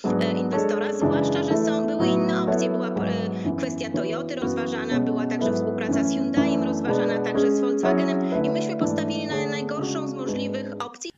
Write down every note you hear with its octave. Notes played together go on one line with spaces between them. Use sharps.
G#2 F#3 B3 D4 G#4
G#3 D4 A4 C#5
F#2 C#3 E3 G#3 D4
E3 A3 E4 A4
A2 F#3 B3 F#4
F#3 B3 E4 A4 C#5
G#2 F#3 B3
F#2 E3 B3
E3 B3 F#4 C#5
F#2 E3 B3 F#4
B2 G#3 C#4 G#4 C#5
G#2 F#3 B3 E4 A4
F#2 E3 A3 C#4
F#2 E3 A3 D4
B2 G#3 B3 D4
G#3 C#4 G#4
F#3 C#4 E4 G#4 C#5
D3 A3 E4 B4
G#2 E3 A3 D4
D3 A3 D4 G#4 C#5
C#3 G#3 D4 F#4
G#2 G#3 D4 G#4 B4